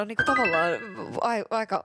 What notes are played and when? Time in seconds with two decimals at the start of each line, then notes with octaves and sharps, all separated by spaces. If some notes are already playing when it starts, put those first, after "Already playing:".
0.19 G6
0.28 D#6
0.36 B6
0.45 E7
0.53 G#6